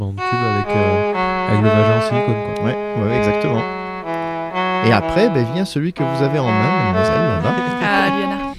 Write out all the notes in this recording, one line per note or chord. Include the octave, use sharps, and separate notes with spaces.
F#4
G#3
F#3
A3
G#3
G#3
F#3
E3
F#3
E3
E3
F#3
A3
B3
C#4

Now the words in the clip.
bande tube avec, euh, avec le vagin en silicone. Quoi. Ouais, ouais, exactement. Et après, ben, vient celui que vous avez en main, mademoiselle, là-bas. Ah, Luana,